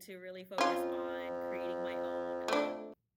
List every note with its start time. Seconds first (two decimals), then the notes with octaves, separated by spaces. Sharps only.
0.58 F2 C#4 F4
2.48 A3 D4